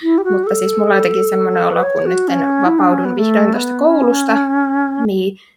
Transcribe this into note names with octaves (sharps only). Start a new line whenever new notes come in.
E4
G4
F#4
G4
A4
B4
C#5
F#4
C#4
E4
D4
C#4
B3
A3
B3
C#4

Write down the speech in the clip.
mutta siis mulla on jotenkin semmoinen olo, kun nyt vapaudun vihdoin tuosta koulusta, niin